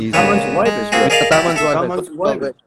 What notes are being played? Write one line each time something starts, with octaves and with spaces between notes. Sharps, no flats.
C#2 A#2 B3 B4 C#5
G#3
A#3 C4 F#4 G#4
G#4 A#4 D5 D#5 F5
E4 F#4 G4 D5
A4 E5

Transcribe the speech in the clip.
easy. Tharman's wife as well. Mr. Tharman's wife, Tharman's wife.